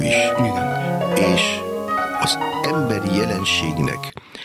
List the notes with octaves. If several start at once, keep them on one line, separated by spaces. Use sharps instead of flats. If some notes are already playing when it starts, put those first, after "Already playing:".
Already playing: A#2
B3 F#5
D#5
B3 B5
C#3 F#5
F#5
F3
F3 C#5
B4
G#3 C#5
F#2
G#3
C#4 D#5
F#5
C#4 D#5
G#5
F#5
D#3 F#5
A#5
D#3 B5
C#6
G#2 F6
F3
F2 D#6
D#6
F2 C#6
C#3 B5
C#3 C#6